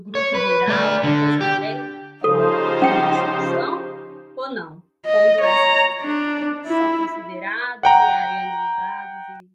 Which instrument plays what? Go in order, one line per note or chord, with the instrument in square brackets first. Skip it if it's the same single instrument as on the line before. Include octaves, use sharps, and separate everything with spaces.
[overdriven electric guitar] C#5
B4
A3 D5
D3
G4
[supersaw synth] C#3 F3 C5 [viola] D#4 G4 [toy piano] A4
[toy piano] C#4 G5
[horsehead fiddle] D#5
C#5 A#5
D4
E4
[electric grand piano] F#5 G5 A#5